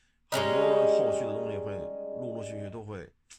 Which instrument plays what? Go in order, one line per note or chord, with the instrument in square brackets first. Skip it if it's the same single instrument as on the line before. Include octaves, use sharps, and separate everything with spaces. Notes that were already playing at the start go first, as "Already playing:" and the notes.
[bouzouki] G3 G#3 C#4 D#4